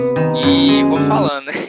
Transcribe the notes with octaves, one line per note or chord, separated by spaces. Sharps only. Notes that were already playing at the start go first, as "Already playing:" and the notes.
Already playing: C3 B3
D#3
F#2
G#3
D3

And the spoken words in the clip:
e vou falando, né?